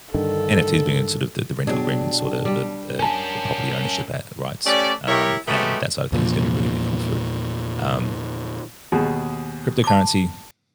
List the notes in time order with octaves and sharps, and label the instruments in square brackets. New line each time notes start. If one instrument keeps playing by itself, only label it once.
[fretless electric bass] G2 D3 D#3 [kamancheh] A4
[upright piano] B2 [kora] F#3 G#4 [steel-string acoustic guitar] D4 G4
[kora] G3
[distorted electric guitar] C#4 A#4 [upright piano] G#5 A5
[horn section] A3 C#4 G4 D5
E4 G4 A#4 C#5
F#3 G#3 A3 B3 C#4 G4
[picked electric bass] E2 A#2 F3
[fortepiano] D#2 B2 G#4
[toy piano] A5 D6